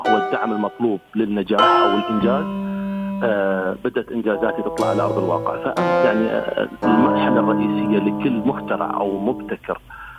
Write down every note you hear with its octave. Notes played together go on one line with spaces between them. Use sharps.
G4 F#5
F3 F4 E5 E6
G3
E3
A2 C#5
E2 F3 C4
G#2 D3 G3